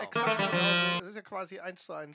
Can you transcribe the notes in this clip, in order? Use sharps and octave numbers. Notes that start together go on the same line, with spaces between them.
A#3
A3
G3
F3